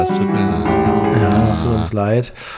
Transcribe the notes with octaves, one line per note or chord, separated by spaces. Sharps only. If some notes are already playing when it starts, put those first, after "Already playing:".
Already playing: F#4
G3
E3
G#2
A1 G4
G#2
A1 G#4
G#2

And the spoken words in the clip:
Es tut mir leid. Ja, es tut uns leid.